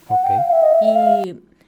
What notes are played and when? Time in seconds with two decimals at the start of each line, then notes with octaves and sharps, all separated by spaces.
0.10 F#5
0.24 G5
0.38 F5
0.49 F5
0.52 E5
0.63 D#5
0.73 E5
0.85 E5
0.95 F5